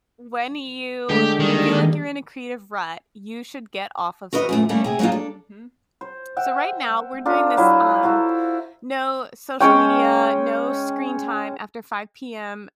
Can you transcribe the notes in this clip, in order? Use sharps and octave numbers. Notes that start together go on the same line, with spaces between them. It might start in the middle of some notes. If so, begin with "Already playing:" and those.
D3 G#3 A3 G4
D#3 G3 A#3
F#4 A#4 B4 D#5
F#2 A#2 A3
G3 A3 A#3 C#4 A4
C3 G#4 G#5
F#3 G#3 A#3 D#4 F4
D4 A4
C5
E5 F#5 G5
D4 F4 A4 A#4
F#3 E4 F4 D#5
E4 F#4 A4 C5
G#3 C#4 C#5 G5